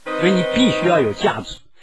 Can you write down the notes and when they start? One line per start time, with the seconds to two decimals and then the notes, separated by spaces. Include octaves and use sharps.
0.06 D#3 C4 D#4 B4 C5 D#5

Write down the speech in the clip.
所以你必须要有价值，